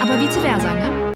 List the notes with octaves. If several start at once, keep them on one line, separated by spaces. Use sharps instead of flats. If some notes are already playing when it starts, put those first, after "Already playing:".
Already playing: G#3 F6 A#6
A#2
C#2
G#3
C#2